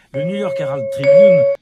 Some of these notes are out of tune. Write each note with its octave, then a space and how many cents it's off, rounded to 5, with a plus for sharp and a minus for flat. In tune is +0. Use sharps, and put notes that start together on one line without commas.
C#5 -30
C#5 +10